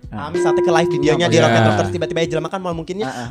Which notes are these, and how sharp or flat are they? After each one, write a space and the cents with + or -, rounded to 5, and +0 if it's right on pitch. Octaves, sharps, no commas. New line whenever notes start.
F4 +15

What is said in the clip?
Ah, misalnya ke live videonya di Iya. Rocket Rockers tiba-tiba ya jelema kan mau mungkinnya Ah, ah.